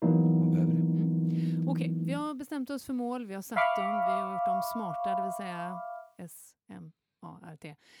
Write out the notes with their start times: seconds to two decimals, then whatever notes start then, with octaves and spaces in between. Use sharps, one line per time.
0.02 E3 F#3 A#3 B3 D#4 E4
3.56 E5 F5 B5 C#6 D6 F6